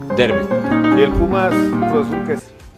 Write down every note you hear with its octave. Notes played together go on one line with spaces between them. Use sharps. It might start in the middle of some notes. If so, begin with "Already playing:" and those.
Already playing: C#3
G#3 C5
G3 C#5
A#2 C5
C#4
A#2 D#4
D#4
G3 C#4
G3
A#2
G3 D#4
A#2
F4
A#2
G3 G4